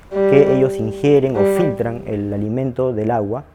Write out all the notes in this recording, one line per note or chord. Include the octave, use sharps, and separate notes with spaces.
G3
G3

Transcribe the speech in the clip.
que ellos ingieren o filtran el alimento del agua.